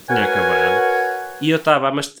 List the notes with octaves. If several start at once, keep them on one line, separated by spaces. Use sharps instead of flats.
F#4 A#4 B4 C#5 F#5 G#5